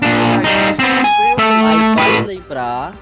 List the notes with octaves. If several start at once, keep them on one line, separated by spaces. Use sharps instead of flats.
A#2 D4
G3 D#4
B3 C4
G#5
A3 E5
A2 B4